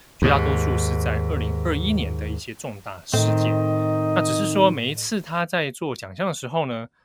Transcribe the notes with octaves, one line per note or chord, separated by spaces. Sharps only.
D#2 G#2
A2 D#3 C4 D#5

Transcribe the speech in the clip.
绝大多数是在二零二一年的一些重大事件。那只是说每一次他在做奖项的时候呢，